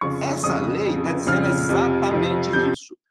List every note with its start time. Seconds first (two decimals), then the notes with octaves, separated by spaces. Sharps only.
0.01 F2 C#3 F3 C#6
0.43 F2 C#3 F3 D#6
0.85 F2 C#3 F3
1.27 F2 C#3 F3 F6
1.69 F2 C3 F3
2.11 F2 C3 F3
2.53 C3 F3 G6